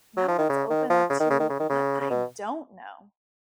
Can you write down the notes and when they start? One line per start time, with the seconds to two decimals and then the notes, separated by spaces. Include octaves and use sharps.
0.17 F#3
0.28 F3
0.38 D#3
0.49 C#3
0.70 D#3
0.90 F3
1.10 C#3
1.20 D#3
1.30 C#3
1.40 D#3
1.50 C#3
1.60 D#3
1.70 C#3
2.00 C#3
2.10 B2